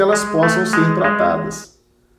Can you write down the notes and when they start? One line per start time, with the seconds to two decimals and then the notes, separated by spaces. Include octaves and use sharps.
0.13 G#3
0.43 A3
0.73 G#3
1.04 G#3